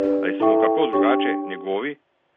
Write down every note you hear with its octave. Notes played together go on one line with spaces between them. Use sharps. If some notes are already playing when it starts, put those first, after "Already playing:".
Already playing: D4 G4 B4 D5
E4 A4 E5 G5 C#6
D4 G4 C#5 G5 C#6